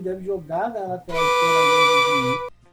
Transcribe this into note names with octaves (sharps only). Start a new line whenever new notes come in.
B4 D6